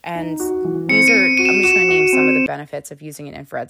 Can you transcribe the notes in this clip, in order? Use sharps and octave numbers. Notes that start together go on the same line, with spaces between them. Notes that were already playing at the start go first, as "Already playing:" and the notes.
D#4
F#4
E3
C4 C#7
D#7
C4
F#4 D#7
E7
F#4 E7
F#4
C4